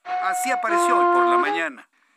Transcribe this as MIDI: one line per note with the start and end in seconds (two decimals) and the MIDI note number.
0.07 0.62 78
0.68 1.44 65
1.45 1.57 68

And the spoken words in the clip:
Así apareció hoy por la mañana.